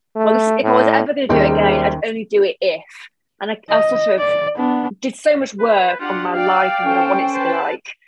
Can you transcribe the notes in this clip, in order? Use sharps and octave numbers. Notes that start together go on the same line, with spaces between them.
A3
A2
D#2 C3 D#3 G3 C#4 D#4 G#4 G5
D#5
D5
B3 D4
B4
D4 F4 G4 F#5
D5 F5 G5
C#4 A4 C5
B4 C5 A5